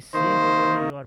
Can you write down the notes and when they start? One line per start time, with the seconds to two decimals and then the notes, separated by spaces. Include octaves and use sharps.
0.13 C3 D#3 A#3 C5